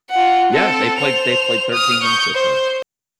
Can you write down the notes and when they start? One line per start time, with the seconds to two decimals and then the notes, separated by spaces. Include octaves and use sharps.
0.11 F4 F#5
0.53 C4 A4
0.98 C5 F7
1.73 D#6 F6
2.03 C#6 G6
2.35 C5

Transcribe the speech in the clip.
Yeah, they played. They've played 13 games so far.